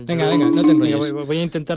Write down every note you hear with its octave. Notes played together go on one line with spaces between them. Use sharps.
G#4
D4
E4
D4
D#4